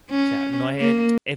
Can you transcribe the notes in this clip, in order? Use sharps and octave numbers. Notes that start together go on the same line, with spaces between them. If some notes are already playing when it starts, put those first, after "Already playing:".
C#4
A#3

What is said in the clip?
O sea, no es, es